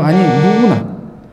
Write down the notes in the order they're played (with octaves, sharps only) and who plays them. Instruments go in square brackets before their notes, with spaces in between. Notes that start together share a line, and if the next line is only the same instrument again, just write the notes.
[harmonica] A#3 D4 [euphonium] A#4 [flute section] F#5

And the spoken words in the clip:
아니 누구나